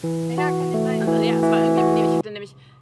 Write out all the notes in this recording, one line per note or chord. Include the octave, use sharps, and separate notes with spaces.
E3
F#4
A3
E3
E3
F#4